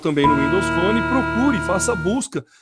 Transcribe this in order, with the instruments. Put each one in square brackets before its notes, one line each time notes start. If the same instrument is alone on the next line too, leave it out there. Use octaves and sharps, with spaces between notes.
[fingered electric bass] D#2 A#2 [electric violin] E4 [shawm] A#4 [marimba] B5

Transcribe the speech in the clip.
também no Windows Phone, procure, faça busca